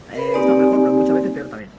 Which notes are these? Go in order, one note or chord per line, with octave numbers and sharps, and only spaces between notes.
A#4 B4 B5
A#3 C4 D#4 G4 D5 G#5